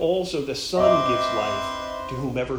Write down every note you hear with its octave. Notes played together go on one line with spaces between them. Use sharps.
C4 B4 C5 D#5 E5 D6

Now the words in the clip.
also the Son gives life to whomever